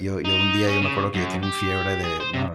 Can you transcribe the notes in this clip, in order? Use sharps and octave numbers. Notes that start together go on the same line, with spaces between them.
D#4
C#4
C#3
F#2
G4
G#4
C5
C3